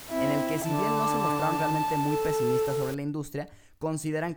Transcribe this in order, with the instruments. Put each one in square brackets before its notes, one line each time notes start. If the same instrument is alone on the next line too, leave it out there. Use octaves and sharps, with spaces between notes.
[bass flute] C4 [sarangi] E4
[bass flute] D3 [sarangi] A5
[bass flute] A4